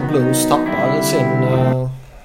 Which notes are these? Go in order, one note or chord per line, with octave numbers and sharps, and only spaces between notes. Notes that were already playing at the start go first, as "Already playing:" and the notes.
Already playing: D#3 F#3 B3
D#4
D3 G3 C4 E4
F3 A3 C4